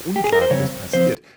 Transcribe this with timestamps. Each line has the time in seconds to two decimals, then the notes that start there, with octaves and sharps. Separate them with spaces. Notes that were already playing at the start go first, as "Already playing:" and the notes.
0.16 G4
0.24 G#4
0.33 A#4
0.42 C5
0.50 F2 C#3 G3 C4 C#5
0.93 F3 C4 C5